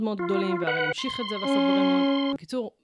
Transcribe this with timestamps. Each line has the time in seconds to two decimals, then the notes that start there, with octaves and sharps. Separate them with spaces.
0.19 F4
0.67 B4 F#5
0.98 C6
1.45 C#4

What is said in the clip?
מאוד גדולים, והראל המשיך את זה ועשה דברים מאוד... בקיצור,